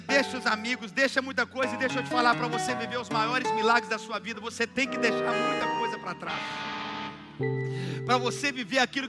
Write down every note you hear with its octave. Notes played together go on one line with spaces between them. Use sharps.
G2 A4 F#5 A5 G6 D7
G#2
C#3
D#4
D#3
F#4
B2
D3
A4
D#3 B3 G4 D#5
G#4
A#5
D3 G#3
C3 G4 A4 B6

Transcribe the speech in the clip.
deixa os amigos, deixa muita coisa e deixa eu te falar para você viver os maiores milagres da sua vida, você tem que deixar muita coisa para trás para você viver aquilo